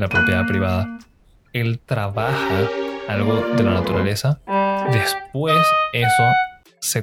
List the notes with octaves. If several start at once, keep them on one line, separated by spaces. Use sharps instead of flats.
A#3 F#6 D#7
C#4 G4 A#4
C#5
A#3 F4 D5
F2 G#3 B4 C6
G3
G4
D#5
F#5